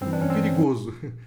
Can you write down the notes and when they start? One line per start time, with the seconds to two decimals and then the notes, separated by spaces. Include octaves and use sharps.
0.01 G2 C4
0.06 E3
0.13 D4
0.21 C#4
0.30 C4